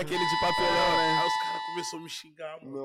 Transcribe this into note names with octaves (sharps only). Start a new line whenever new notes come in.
A5 B5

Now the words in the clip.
Aquele de papelão, né? Aí os caras começaram a me xingar, mano.